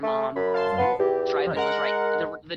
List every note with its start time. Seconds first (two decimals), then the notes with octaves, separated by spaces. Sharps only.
0.03 A3
0.36 F#2 B5
0.54 F5 A5 C6
0.78 B3
0.99 E2 G4
1.56 G#3 A#4 F#5